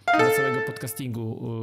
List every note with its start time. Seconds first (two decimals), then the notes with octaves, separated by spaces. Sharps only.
0.08 F5
0.13 D#4
0.19 A4